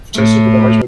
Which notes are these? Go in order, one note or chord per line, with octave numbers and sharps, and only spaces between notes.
A2